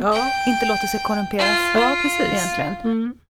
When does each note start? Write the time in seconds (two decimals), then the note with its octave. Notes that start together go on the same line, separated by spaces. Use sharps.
0.12 G5
1.38 F4
1.75 F4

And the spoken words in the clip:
ja. Inte låter sig korrumperas. Ja, precis. Egentligen. Mm.